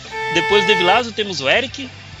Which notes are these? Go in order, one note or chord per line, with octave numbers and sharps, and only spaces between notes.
A4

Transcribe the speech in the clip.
Depois do Evilásio, temos o Eric.